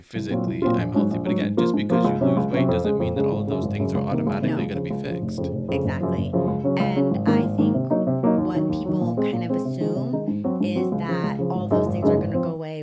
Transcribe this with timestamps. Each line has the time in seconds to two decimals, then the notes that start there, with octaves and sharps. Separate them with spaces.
0.16 C2
0.31 A#2 F#3 C4 F4
0.47 C2
0.62 A#2 F#3 C4 F4
0.78 A#1
0.94 G#2 F#3
1.11 A#1
1.26 G#2 F#3
1.41 G#2
1.57 F3 A#3 F4
1.74 G#2
1.90 F3 A#3 F4
2.05 C#2
2.21 C3 F#3 C#4
2.37 C#2
2.52 C3 F#3 C#4
2.68 F2
2.84 C#3 G#3
3.00 F2
3.16 C#3 G#3
3.32 G#1
3.47 F#2 C#3
3.63 G#1
3.80 F#2 C#3
3.95 C#2
4.11 C3 D#3 A#3
4.27 C#2
4.42 C3 D#3 A#3
4.59 C#2
4.74 C#3 F3
4.91 C#2
5.05 C#3 F3
5.22 F1
5.38 F2 C#3
5.53 F1
5.68 F2 C#3
5.85 F#1
6.00 F#2 C#3 F3
6.17 F#1
6.33 F#2 C#3 F3
6.48 C#2
6.64 C#3 F#3 C#4
6.80 C#2
6.96 C#3 F#3 C#4
7.11 G#1
7.27 G#2 D#3 A#3
7.43 G#1
7.58 G#2 D#3 A#3
7.74 C3
7.90 F#3 A#3 D#4
8.07 C3
8.23 F#3 A#3 D#4
8.38 D#2
8.55 D#3 F#3
8.69 D#2
8.85 D#3 F#3
9.01 A#2
9.17 G#3 C4
9.33 A#2
9.50 G#3 C4
9.65 C3
9.80 D#3 G#3 D#4
9.96 C3
10.12 D#3 G#3 D#4
10.28 G#2
10.44 F#3 C4 F#4
10.60 G#2
10.75 F#3 C4 F#4
10.92 C#2
11.08 C#3 F3
11.24 C#2
11.39 C#3 F3
11.55 G#1
11.71 F#2 C#3 G#3 D#4
11.86 G#1
12.02 F#2 C#3 G#3 D#4
12.19 G#1
12.34 F3 C4